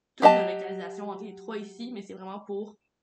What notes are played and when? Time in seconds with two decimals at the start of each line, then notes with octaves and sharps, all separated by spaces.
0.22 F#3 G4 D#5 A5